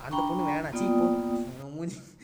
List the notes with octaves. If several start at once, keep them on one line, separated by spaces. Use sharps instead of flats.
D4 G5 A#5 B5 C#6
A#3 B3 F4 D5 G5 D#6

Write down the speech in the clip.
அந்த பொண்ணு வேணாச்சு இப்போ மூஞ்சி